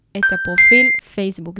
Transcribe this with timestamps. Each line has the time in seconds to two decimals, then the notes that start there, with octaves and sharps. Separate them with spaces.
0.23 G6
0.58 C7